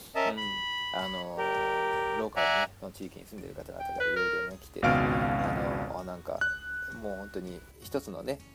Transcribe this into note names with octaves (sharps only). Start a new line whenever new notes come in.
C#4 A#4 D#5 E5 A5
B5
G4 A#4
D5 E5 F#5 G#5 A#5
G5
B4
A#4
G#1 C#2 B2 F5 F6 D7
F#6